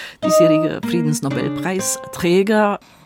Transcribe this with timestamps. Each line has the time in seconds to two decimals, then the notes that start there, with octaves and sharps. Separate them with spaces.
0.22 D#4 D#5
0.83 A#3
1.30 C#3 D4
1.79 C4